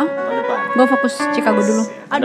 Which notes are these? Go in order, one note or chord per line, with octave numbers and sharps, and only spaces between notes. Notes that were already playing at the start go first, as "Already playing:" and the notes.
Already playing: C#4
F#4
A#4
B4
C#5
C#5
D4 C#5
C#4 B4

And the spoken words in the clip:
ah. Tahun depan. Gue fokus Chicago dulu. Tahun